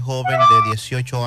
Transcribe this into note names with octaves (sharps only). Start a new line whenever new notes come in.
F#5
E5
D6